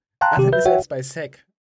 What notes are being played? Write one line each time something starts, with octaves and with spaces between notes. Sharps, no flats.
F5 G5 A5 A#5 C6 F#6
C3 D#3 G4
B4 E5 G6
F#4 C#5 E5 F#5 G5